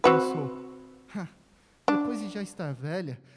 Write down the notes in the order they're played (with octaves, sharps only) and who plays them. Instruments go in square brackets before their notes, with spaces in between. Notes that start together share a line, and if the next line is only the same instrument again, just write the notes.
[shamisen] C4 F#4 B4
D4